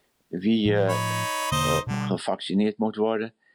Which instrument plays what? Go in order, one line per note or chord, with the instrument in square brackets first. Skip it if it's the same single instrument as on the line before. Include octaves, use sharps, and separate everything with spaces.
[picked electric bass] A2 F3
[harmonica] D#4 C#5 B5
[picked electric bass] E1 D3 A#3 [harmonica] D#4 C5 D#5
[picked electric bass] B2 G3 [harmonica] D3